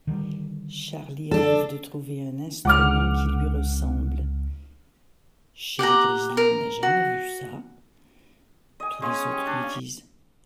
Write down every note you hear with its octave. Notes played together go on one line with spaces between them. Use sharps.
D3 D#3 G3
D4 A4
C#2 F#5 D6 F6
G4 F#5 G5 A#5
A#4
F#4
D#5 G#5
G#3 C#4 F5 C#6
G4
D4
F5